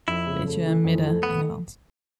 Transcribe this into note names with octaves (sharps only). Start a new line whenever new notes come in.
F2 E4
C#3
A3
E3
F2
A3
B3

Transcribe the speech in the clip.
Beetje midden Engeland.